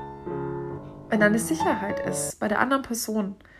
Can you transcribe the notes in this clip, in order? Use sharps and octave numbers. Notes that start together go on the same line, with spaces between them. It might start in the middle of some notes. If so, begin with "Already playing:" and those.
Already playing: C#2 A5
C#3 F3
G1
F2 E3
G2 A5
C#5
D3 A3 D4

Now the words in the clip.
wenn eine Sicherheit ist bei der anderen Person,